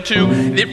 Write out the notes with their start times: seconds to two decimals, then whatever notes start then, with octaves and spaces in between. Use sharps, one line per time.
0.15 F#3
0.22 A#2
0.29 C3